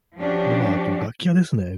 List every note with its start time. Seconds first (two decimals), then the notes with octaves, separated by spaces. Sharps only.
0.19 F3 C#4 D4 F#4 G4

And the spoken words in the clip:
で、まあ、あと楽器屋ですね。